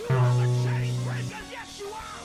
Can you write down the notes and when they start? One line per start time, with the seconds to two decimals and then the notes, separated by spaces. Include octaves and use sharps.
0.10 C3
0.18 B2